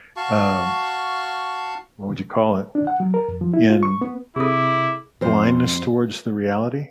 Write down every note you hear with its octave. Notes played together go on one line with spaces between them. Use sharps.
F#4 F5 A5 C#6
D4
F#5
F#3
A#4
F2
F3
E4
F4
C#6
B3
C3 E4 G#4 A4 D6
F2 C5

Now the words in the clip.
um, what would you call it? In blindness towards the reality?